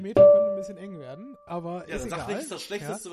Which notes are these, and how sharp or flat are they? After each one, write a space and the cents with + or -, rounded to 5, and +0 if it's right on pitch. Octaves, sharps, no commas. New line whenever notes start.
D5 -10